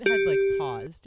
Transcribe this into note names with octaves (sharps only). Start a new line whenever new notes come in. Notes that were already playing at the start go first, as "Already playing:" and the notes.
G4